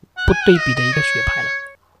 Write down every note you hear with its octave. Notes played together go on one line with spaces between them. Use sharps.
F#5
G#5
F#5
D#5
D#5
C#5